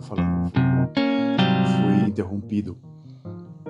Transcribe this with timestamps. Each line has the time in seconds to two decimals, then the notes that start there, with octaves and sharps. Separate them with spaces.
0.18 F2
0.56 F#2 C3
0.97 A#3 C#4
1.38 C3 F#3 G3 F4 G4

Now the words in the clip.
falando. Eu fui, eu fui interrompido.